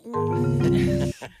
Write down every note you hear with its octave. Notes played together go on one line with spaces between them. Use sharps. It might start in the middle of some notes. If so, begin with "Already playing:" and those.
G#2 D#3 G#4 A#4 A5 C6
C#3 B3 F4 A5
D2 C#3
F#3 G3 C4 F4
D2
D5